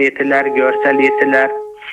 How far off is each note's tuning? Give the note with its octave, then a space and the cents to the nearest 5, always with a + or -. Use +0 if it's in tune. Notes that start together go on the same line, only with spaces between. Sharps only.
G#4 +30